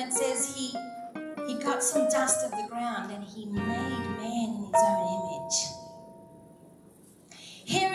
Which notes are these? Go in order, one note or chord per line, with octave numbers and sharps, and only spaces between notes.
A#4
C#4
F5
D#4
D4
B4
D#5
D#5
G#5
F#2 B2 D#3 A#3 G4 A#5
E5 A#5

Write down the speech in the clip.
it says he, he got some dust of the ground and he made man in his own image. Here